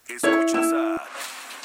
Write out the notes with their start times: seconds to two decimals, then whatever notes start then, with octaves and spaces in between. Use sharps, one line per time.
0.23 E4 C#5
0.54 E4